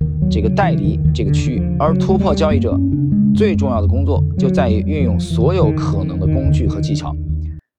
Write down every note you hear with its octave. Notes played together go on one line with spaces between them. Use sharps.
D#2 D#3
D#2 F#3
C#3 F#3
C#3 E3
D#2 D#3
D#2 D#3
D#2 D3
D#2
F3
C#3
C#3 F#3
D#2 G#3
G3
D#2
F#2 A#3
F#2 C#4
C#3 D4
C#3 G#3
F#2
F#2
F2
F2
D3
D3 F#3
F2
G3
F2
F2 F3
F2
E3
D3
D3 D#3
F2
D#3
F2
D#2 D#3
D#2 D3
D3 D#3
D3
D#2
D#2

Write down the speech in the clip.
这个带离这个区域。而突破交易者最重要的工作就在于运用所有可能的工具和技巧，